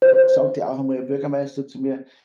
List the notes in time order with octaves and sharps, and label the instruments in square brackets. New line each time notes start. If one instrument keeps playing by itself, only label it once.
[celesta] C5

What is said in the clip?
sagte auch einmal der Bürgermeister zu mir,